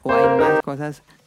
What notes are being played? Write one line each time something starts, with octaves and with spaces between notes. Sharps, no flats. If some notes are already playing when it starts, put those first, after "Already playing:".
A#3 C5
A#4
D#4 G4 A#4